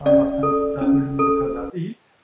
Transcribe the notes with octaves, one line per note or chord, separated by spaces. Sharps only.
C#4 D5
A4
C#4
A4